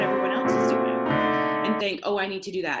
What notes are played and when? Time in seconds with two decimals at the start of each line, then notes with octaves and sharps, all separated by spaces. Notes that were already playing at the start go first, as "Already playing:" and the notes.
Already playing: D3 F#3 C4 F#4
0.45 A#2 A3 C4 F#4 A4
1.06 D3 A3 D#4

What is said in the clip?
everyone else is doing and think, oh, I need to do that.